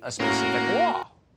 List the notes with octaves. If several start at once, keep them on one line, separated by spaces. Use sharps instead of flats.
A2 A#3 C#4 F#4 A#4